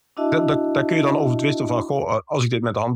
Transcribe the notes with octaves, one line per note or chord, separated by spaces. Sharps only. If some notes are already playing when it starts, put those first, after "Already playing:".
D4 E4 F#4 D#5 E5 A5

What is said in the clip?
Daar, daar kun je dan over twisten van, goh, als ik dit met de hand